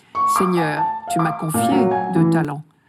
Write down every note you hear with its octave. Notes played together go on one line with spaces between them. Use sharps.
C#6
D6
G#5
A5
F5
D6
A#2
F#3
G#5
E3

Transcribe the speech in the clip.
Seigneur, tu m'as confié deux talents.